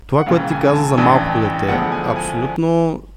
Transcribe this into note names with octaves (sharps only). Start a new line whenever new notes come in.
F#5
E1 D#2 C#3 E3 F5
G#5
G#5
A5
A1 G2 E3 G#5
G5
G5
D2 D3 F3 G#3 B3 F#5
G#5
G#5